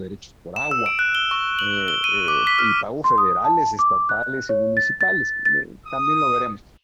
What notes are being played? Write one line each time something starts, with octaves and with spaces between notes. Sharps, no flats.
E7
E6
D7
F#6
G7
C#6
F#7
G7
D#7
D6
B6
F6
C6
D#6
A5
D6
F#6
C#5
A6
A6
A6
D#6